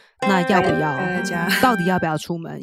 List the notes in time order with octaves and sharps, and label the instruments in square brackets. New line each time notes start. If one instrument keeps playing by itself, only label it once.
[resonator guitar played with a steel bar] C4 [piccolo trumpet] G5
[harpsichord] F4 G4 D5
[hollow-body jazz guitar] F#3 G3 A#3